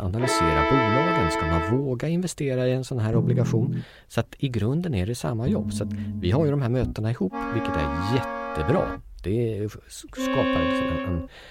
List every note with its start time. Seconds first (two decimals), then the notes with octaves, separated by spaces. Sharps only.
0.20 E4 A4
3.13 B2 E3 G#3
5.46 G2 G#3 A3
6.81 E1 A#1 B3
7.32 A#3 C#4
10.17 C4 C#5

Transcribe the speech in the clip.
analysera bolagen. Ska man våga investera i en sån här obligation? Så att i grunden är det samma jobb. Så att vi har ju de här mötena ihop, vilket är jättebra. Det skapar liksom en, en